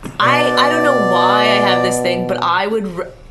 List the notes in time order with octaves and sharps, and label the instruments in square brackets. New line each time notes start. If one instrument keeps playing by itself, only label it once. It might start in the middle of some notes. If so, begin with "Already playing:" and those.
[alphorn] B2 [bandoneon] D5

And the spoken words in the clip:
I I don't know why I have this thing, but I would r-